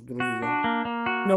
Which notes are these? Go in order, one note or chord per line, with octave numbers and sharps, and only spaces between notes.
F#4
D4
A#3
A#3
F#4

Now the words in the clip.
друзья, на